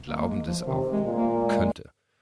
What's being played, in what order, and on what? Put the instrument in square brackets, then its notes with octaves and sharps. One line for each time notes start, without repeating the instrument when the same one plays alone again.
[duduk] A#3
A#3
G#3
F3
[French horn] C3 [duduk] D#3
[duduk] G#3
[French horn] A#2
[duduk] A#3
G#3